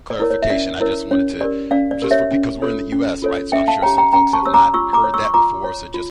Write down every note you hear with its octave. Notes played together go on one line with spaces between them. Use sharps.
D5
E4 A#4 C#5
C#5
E5
C#4 D5
E4 A#4 C#5
C#4 C#5
G4 A#4 D5
C#4 D5 F5
D5
G4 A#4
C#5 E5
C#4
F4 A4 C#5
C#4
F4 A4 C#5
C#4 E5 G5
F5 A5
G4 C#5 G5 A#5
G5 A#5
C#4 G5 A#5
A5 C#6
G4 C#5 E6
A#5 D6
F4 C#6 E6
A#5 D6
C#5
C#6 E6
C#6
F4 A#5 D6
C#5
F4